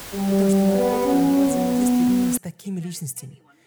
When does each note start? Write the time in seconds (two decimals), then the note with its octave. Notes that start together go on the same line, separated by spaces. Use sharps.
0.13 G3
0.74 B3
1.05 C#4
1.48 B3